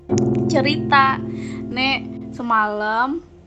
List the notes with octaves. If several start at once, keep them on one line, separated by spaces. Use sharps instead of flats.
A2 C3 G#3 F4 F#4